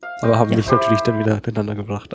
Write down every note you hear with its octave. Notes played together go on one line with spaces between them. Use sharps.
F5
D#5 G5 C#6
E4 G4 C5 E5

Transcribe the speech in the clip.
aber haben Ja. mich natürlich dann wieder miteinander gebracht.